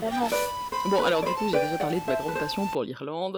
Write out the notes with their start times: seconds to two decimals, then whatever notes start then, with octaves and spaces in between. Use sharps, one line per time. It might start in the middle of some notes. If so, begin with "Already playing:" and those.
0.11 G5
0.22 A5
0.32 B4 D5 B5
0.72 C5 B5
1.00 B4
1.14 A5
1.22 C5 D5 B5
1.36 A5
1.53 B4 D5 G5
1.80 D5 F#5
1.88 G5
1.94 A5
2.08 C5 E5
2.28 B4
2.35 C5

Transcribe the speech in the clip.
Vraiment. Bon, alors du coup, j'ai déjà parlé de ma grande passion pour l'Irlande.